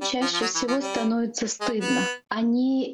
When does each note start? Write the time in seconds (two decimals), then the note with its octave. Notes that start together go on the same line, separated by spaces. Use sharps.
0.01 G3
0.21 F3
0.33 F3
0.41 F#3
0.55 E3
0.68 F3
0.81 G3
1.61 G#3
1.81 B3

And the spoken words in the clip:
чаще всего становится стыдно. Они